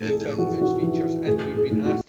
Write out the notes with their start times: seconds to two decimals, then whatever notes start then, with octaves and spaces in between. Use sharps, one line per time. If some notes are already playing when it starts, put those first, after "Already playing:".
Already playing: A2 A4
0.09 G#4
0.38 E3 F#4
0.61 F#4
0.82 E3
1.27 A2 G#4
1.57 G#4
1.71 A2
1.86 F#4